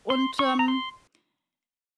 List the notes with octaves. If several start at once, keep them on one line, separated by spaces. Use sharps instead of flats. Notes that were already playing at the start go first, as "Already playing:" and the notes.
C6
C#6
A#5
C6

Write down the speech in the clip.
Und ähm,